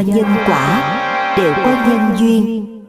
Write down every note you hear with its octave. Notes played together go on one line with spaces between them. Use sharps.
G3 A#3 C4 C#4 C5 G5